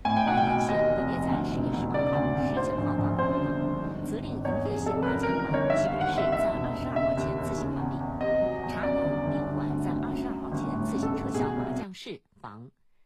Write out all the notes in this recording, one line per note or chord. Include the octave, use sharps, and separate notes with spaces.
A2 G#5
G5
B1 F#5
G5
B1
D#2 D#5
F1
F1
D2
E1
E1
C#3 D5
D2
D2
G#2 C5
A#1
A#1
F#2 C5
G1
G1
G#2
G#1
G#1
E2 C#5
F1 G#4
F1 A4
B4
F#2 A#4
A#4
E3
A#4
G1 C#5
D#3 E5
F5
D#2
F#5
D#2
E5
E2 E5
E1
E1
C#3 E5
D#2
D#2
C#3
E2
E2
C3 D#5
F#3
E2
F#2 D5
G1
G1
D3
D2
D2
F#2
F#3
G1
A2
A1
A4
A1
B2 G#4
C2